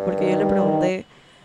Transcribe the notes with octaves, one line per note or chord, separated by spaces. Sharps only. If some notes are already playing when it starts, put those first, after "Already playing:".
Already playing: G2
D#3
G3
D#3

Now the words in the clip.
Porque yo le pregunté